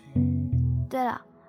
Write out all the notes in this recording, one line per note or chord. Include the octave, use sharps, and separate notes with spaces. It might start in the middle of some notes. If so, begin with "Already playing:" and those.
F#2 C#3 B3
E2 B2